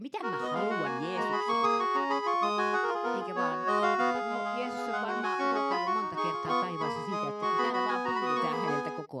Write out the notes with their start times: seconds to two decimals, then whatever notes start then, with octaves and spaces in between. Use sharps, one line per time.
0.23 F#4 A#4
0.33 A#4
0.39 B3 D#5
0.54 G#3 F5
0.70 F#4 F#5
0.85 A#3 G#5
1.02 F#4
1.16 G#3 A#5
1.32 G#4 B5
1.47 A#3 C#6
1.63 G#4 D#6
1.80 F#4 C#6
1.94 C#4 A#5
2.10 G#4 B5
2.26 F4 C#6
2.42 G#3 D#6
2.58 F#4 G#5
2.73 G#4 F#5
2.83 A#4
2.88 F4
2.94 G#4
3.04 B3 A#4
3.21 G#4
3.35 B3 C#5
3.51 F#4
3.67 G#3 D#5
3.82 F#4 F5
3.98 B3 F5
4.14 G#4
4.30 G#3
4.45 G#4
4.60 B3
4.77 G#4
4.92 G#3 F#5
5.08 F#4 F#5
5.23 F#4 G#5
5.39 C#4 C#6
5.54 G#4 C#6
5.71 F4 B5
5.86 F#4 C#6
6.02 D#4
6.17 G#4 C#6
6.33 F4
6.48 B3 C#6
6.65 G#4
6.80 A#3 B5
6.95 G#4
7.11 G#3 D#6
7.27 G#4
7.42 F#4 C#6
7.58 B3 B5
7.73 F#4 B5
7.89 B3 G#5
8.05 F#4 A#5
8.15 B5
8.21 B3 D#6
8.36 A#3 C#6
8.52 G#4 B5
8.67 B3 G#5
8.84 G#4